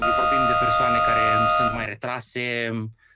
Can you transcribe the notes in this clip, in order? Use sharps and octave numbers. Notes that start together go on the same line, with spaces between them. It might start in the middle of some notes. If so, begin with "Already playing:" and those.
D#5 F5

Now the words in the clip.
Vorbim de persoane care sunt mai retrase, Uh,